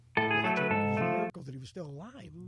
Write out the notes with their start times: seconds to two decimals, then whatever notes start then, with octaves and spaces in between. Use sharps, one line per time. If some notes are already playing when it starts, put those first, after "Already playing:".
0.17 A2 A4
0.31 G#4
0.44 F#3 A3 A4
0.57 B4
0.70 G#2 A4
0.97 F3 A3